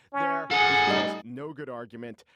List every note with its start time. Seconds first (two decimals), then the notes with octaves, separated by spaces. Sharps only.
0.13 C#4
0.51 G#4 A4 F#5 G#5
0.87 G3 A3 D#4